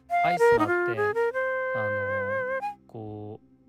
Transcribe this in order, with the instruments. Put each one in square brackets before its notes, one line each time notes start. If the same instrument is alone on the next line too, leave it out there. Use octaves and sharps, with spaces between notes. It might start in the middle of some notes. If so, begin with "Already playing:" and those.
[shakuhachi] F5
A#4
D#4
F4
G#4
A#4
C5
G#5